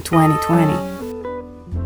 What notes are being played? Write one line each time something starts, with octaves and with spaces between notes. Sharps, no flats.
A4 D#5
F#3 C#4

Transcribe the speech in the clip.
2020.